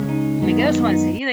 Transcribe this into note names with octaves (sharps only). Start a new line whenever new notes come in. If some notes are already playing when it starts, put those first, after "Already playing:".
Already playing: C#2 C#3 G#3 C#4
D#4
F#2 D#3 G#3 B3 D#4
E4
D#4
D#4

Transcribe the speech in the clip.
me quedo sola enseguida